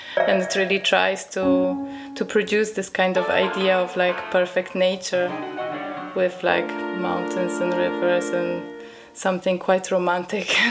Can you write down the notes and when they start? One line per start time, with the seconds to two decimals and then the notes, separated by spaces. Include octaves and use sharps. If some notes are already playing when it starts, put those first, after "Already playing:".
0.17 D5 E5
1.43 C#4
3.15 E4 A4 D5
3.42 D3 A#3 F4
3.61 B3
4.08 F3 F#3 A3
5.12 C3 D4
5.28 G#3 D#4 A4 A#4 G5 G#5
5.42 F#4
5.57 B2 E3 F#4 D#5 F#5
5.71 G3 D4 C#5 F5
5.96 F#3 C4
6.47 A3 D4 F4 A#4